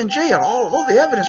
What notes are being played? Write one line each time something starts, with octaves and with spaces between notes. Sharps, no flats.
G5
F#5
G#5
G5
G5